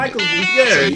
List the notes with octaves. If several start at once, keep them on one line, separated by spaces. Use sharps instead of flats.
D4
F#4
G3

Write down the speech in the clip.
Michaels was yeah, So you